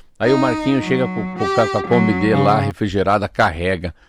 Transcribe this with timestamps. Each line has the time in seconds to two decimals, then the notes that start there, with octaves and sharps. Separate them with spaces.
0.24 D#4
0.82 F#3
1.39 G4
1.88 F#3
2.31 C#3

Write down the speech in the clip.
Aí o Marquinho chega com, com, com a Kombi dele lá, refrigerada, carrega.